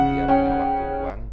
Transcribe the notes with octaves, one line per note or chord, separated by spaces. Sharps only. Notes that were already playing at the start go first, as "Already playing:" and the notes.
Already playing: C#3 F#5
C#4 G5